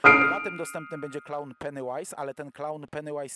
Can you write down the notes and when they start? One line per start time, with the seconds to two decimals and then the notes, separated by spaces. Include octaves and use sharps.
0.04 D#6 F6 C7 D7